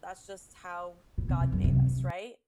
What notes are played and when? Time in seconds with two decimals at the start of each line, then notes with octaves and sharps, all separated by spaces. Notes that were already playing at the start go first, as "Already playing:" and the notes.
1.18 A2
1.29 C3
1.41 C3
1.52 F#2
1.64 C3